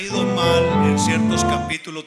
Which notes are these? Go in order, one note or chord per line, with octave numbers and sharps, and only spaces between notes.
B2 G3 B3 A4
F2 C3 F3 B3 B4
G2 D3 G3 B3 A4
A2 E3 A3
E2 D3 A3 F4